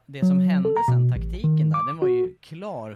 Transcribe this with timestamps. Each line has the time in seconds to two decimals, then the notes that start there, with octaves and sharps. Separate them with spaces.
0.22 F#3
0.65 A4
0.77 A#5
0.88 B2
1.16 A1
1.44 D#3
1.74 D6
2.02 F#4